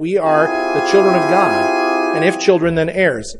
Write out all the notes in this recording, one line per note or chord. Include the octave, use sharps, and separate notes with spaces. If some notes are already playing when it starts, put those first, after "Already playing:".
C4 E4 F4 G4 G#4 G#5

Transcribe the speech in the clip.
we are the children of God. And if children, then heirs.